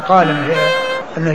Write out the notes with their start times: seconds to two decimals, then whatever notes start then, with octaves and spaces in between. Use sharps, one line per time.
0.20 D4
0.53 C5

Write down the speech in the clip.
قال إنه